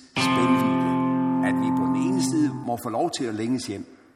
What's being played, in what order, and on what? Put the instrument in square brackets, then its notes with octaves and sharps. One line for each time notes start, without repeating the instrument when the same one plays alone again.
[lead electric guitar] C3 F3